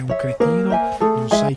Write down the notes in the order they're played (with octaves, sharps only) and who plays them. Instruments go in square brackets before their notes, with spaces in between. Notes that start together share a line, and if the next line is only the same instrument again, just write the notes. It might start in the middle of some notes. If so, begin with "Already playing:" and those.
[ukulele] C#5 E5
[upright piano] A#3 A#4 [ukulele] G#4
[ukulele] C5 E5 G#5
[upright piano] A3 A4 [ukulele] G#4
[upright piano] G#3 G#4 [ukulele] E5 G#5